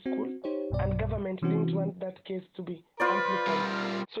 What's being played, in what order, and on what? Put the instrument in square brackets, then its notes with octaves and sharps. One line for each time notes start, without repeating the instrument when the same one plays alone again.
[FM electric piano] C4 F#4
D#4 G4 C5 C#5
B1 G2 B2 D5
C3 E3 C4 C#4 F#4
[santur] F4 C5 D5 [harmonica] B4
[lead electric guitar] G3 A#4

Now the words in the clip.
school, and government didn't want that case to be amplified. So